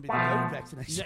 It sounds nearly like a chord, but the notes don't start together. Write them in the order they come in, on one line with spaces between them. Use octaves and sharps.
A3 B2 F3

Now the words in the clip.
be the COVID vaccination.